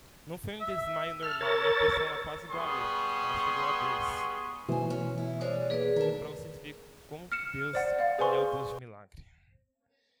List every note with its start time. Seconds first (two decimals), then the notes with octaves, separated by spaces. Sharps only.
0.60 E5
1.23 A4 F6
1.41 A#4 C#5 A6
2.50 G3 B3 G#4 C6 C#6 D#6
4.69 B2 E3 A3 C5 G#5
4.90 C#4
5.18 E4
5.41 G3 G#3 C5 C#5
5.70 A#3 G#4 B4 D5
5.96 D#3 A4 A#4
7.32 F6 C#7 E7
7.73 C5 D5 F#5
7.99 D5 F5
8.18 G#4 B4 C5 G#5 C6 C#6